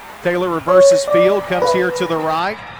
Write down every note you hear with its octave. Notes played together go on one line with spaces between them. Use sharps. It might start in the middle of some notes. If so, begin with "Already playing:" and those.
C#5
D5
B4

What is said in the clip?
Taylor reverses field, comes here to the right,